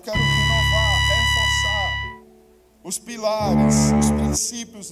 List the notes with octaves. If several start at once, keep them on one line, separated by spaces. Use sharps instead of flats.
C#2 G#2 B5
D2